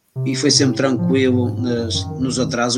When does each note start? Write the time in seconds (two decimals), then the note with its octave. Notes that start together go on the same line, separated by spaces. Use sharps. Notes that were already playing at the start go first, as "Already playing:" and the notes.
0.16 C3
0.58 A2
0.99 F3
1.17 G#2
1.57 A2
1.78 F#2
1.95 D#3
2.20 F2
2.38 F2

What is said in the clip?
e foi sempre tranquilo nas, nos atrasos.